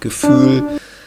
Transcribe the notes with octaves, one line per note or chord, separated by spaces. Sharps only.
D4